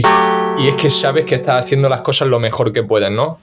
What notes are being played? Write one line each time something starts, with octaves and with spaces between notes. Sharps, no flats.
F#3 A3 G4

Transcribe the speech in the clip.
es que sabes que estás haciendo las cosas lo mejor que puedes, ¿no?